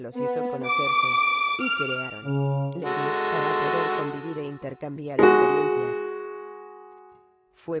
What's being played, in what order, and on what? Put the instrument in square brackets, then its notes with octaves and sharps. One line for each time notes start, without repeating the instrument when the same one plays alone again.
[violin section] B3
D6
F6
[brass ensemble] C#3
[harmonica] G#3 F#4 A4
[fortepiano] G#3 F#4